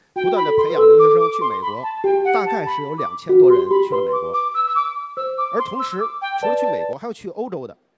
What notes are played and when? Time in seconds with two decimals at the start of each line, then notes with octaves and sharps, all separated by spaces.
0.16 F#4 G5
0.36 B5
0.47 A4
0.58 C6
0.70 B4
0.78 A4 E6
0.99 D6
1.20 D6
1.41 C6
1.62 B5
1.83 A5
2.04 G4 G5
2.24 F#5
2.46 A5
2.66 B5
2.98 D6
3.29 F#4
3.50 G4 C6
3.70 G4 B5
3.92 B4 C6
4.13 D6
4.33 D6
4.54 E6
4.68 E6
4.75 D6
5.17 C5 E6
5.38 D6
5.59 C6
5.79 E6
6.00 D6
6.21 G5
6.42 B4 D5 A5
6.63 A5